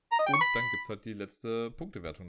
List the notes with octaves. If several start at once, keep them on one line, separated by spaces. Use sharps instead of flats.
A#5
D#5
G5
C#6
B5